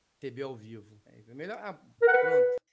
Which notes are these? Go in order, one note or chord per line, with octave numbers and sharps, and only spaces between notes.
A#4
F#5
B4